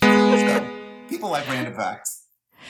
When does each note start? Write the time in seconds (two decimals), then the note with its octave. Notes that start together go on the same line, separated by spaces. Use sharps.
0.02 G#3 B3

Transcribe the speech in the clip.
so people like random facts.